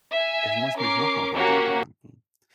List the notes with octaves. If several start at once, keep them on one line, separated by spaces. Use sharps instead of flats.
E5 G#5
C#4 A#4 D6 C7
A#3 C#4 F#4 G4 F#5